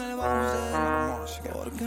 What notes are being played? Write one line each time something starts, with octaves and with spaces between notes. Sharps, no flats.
B2
D#3